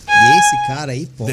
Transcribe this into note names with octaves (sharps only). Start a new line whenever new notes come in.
G#5